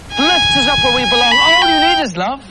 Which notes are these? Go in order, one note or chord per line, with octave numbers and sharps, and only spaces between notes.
G#5
G#5
B5
G5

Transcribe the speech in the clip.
Lift us up where we belong. All you need is love.